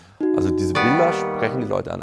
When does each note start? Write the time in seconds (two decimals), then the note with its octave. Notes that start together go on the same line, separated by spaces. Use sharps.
0.21 D#4 F#4
0.75 D#2 D#3 G3 B3 D5 C#6 C#7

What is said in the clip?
Also diese Bilder sprechen die Leute an.